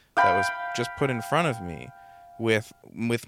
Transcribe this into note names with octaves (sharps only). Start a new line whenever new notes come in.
F5 G5 B5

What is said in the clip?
that was just put in front of me with with